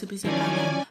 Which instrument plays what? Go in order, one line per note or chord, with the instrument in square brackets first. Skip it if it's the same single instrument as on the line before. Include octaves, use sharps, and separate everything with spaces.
[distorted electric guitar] D#3 [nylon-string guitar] F3 F#3 E4 [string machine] C#4 D5 G#5